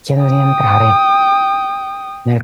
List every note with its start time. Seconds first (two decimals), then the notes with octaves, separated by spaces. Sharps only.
0.23 G5 D#6